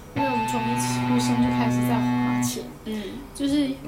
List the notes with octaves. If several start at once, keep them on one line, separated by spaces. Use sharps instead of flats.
B2 A5